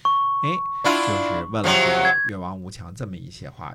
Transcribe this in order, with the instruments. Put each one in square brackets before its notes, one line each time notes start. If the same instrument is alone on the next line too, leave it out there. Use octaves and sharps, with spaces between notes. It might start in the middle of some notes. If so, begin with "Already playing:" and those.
[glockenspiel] C#6
[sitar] D4 E4 F4
C3 F3 F#3
[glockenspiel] G#6